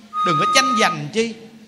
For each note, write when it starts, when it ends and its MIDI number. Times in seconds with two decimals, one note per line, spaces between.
0.14 0.91 87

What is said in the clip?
đừng có tranh giành chi.